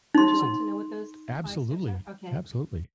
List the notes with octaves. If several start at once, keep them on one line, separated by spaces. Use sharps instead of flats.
D#4 C6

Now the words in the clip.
Would you so, like to know what those? Absolutely. Okay. Absolutely.